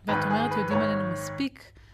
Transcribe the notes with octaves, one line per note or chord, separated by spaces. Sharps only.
G#1 G#2 D#3 B4
G#4
B4
G#1 G#2 D#3 C#5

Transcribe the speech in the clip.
ואת אומרת יודעים עלינו מספיק.